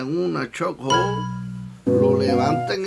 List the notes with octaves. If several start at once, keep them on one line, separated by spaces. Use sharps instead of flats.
B1 B5 F6 G#6
D1 G2 B2 G#3 B4
B2 F5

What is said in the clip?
en una chokehold, lo levanta en